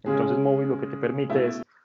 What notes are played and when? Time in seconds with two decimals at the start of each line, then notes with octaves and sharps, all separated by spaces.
0.06 C#3 G#3 C#4 G#4
1.30 B2 A3 E4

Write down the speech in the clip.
Entonces, Móvil lo que te permite es